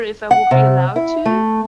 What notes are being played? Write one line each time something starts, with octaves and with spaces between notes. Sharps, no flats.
F#5
C3
E4
A3